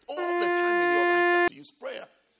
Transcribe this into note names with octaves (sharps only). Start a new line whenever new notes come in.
F4